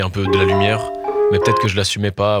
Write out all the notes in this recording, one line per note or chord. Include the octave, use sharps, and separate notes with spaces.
D4 F#4 G4
E5 F5 B5 E6
G#4 G#5
F4 C5 D5 C6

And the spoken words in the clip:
un peu de la lumière. Mais peut-être que je l'assumais pas.